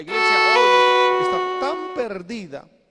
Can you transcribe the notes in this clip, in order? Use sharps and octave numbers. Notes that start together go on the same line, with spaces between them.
F#4 A4
B4